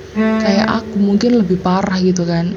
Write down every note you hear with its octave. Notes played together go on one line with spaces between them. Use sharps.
A3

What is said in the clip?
kayak aku mungkin lebih parah gitu kan.